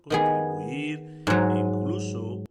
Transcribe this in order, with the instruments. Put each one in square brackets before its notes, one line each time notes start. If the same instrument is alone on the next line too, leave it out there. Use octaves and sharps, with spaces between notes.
[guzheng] D#3 B3 G#4
G#2 F#3